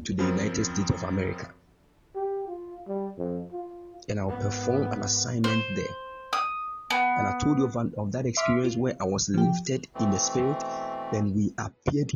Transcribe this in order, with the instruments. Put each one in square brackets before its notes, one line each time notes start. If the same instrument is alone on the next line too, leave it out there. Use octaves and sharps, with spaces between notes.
[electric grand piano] F#2 F3 C4 A#4 B5
[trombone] G4
F4
G3
F2
F4
[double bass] G#1 B3
[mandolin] C5
D#6
B3
[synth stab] E5 C6 D6 F6 B6
F4
F3 G4
[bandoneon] B2 E3 A3 C4